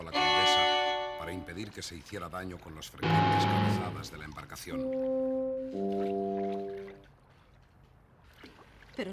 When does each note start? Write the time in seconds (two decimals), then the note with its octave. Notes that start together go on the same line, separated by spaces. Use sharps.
0.12 D4 F#4
3.03 C#2 G#2 E3 F#3 G#5
4.73 C4
5.74 G2